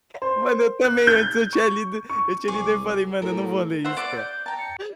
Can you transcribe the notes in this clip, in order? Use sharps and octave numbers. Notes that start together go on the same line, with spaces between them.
C5
F#6
G6
C#6
C#6
C2 G#4 C#6 D6
A2 F3 A4 A#4
C5 E5 F#5
D5 F#5 D6 D7
G6
G5 A5 A#5
C#7